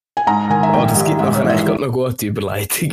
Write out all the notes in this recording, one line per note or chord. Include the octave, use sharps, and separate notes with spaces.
G#5
G#2 A#5
D#3 G#5
E5
A#1 G5
G3 E5
G#2 E5
C#5
E3
E5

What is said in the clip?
Oh, das gibt nachher eigentlich gerade noch gute Überleitung.